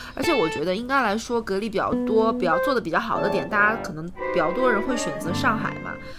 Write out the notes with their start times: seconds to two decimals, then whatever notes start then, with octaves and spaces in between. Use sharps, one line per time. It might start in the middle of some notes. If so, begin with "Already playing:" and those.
0.24 A4
1.92 B3
2.51 C5
3.13 E2 C4 C#5 D5 A5
3.49 G1 A#2 G3
4.17 D#4 F#4 G4 B4 C5
4.57 E4 F#4 B4
4.89 C#4 D4 G#4 D#5
5.24 G2 D3 A#3 C4 D4
5.64 C5